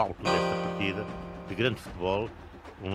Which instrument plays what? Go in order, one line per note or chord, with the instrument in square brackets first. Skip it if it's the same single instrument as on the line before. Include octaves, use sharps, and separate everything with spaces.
[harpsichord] D#3 F3 D4 G4